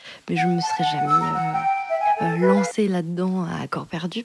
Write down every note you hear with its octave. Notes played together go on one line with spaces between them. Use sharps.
F#5
A5
F#5
E6
A#5
F#5
G5
E5
G#5
A4
B4
F5